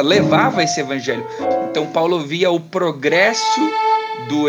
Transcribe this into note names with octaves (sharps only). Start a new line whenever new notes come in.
G#2 D3 D#3 F3 C#4
F5
A4 A#4
C#4 E4 C5 F#5
A4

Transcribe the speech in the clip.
levava esse evangelho. Então Paulo via o progresso do